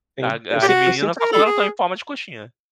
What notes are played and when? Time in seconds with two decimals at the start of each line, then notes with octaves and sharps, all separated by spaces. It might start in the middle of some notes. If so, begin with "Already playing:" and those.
0.62 G4
0.68 F#4
1.20 A#4
1.33 A4
1.45 G#4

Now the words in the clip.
A- As meninas só que- quando elas estão em forma de coxinha.